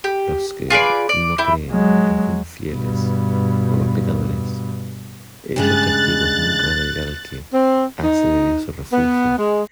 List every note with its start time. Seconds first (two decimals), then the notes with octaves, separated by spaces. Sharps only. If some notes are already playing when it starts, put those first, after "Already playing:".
0.04 G4
0.70 F4 G#4 B4 D5
1.09 D5
1.38 E4 G5
1.71 F#3 G#3
2.68 G2 B2
5.56 G2 C#3 G#3 F#6 A6
7.53 C4
8.03 D#4
8.92 B3
9.38 G#3